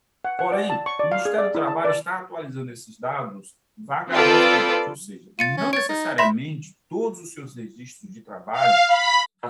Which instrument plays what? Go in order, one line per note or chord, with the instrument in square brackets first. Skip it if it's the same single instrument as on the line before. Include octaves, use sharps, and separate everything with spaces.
[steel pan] F#5
F#5
D5
A5
C#6
D5
F5
G#4
D5
E4
A5
D5
[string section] C4 F4 A4 B4 D5
[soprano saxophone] F4 [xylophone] A6 C#7 D#7
[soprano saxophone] C#4
[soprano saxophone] C#5 [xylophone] A6 D7
[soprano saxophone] D#4
[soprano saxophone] E5 [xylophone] B5 C6 A#6
[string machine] F5
B5